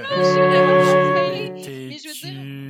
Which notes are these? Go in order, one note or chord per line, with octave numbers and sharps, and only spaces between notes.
D3 F#3 C#5